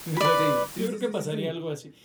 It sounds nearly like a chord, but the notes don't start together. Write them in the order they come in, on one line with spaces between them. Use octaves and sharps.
B5 D5 B4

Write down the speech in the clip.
Exacto. Sí, sí, Yo creo que pasaría algo así.